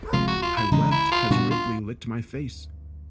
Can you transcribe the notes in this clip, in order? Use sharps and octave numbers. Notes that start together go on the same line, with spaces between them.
C3 F3 G#3 F4
F#4
F4
E4
C#3 E3 G#3 C#4 D#4
E4
F4
A#2 G3 B3 D4 F#4
F4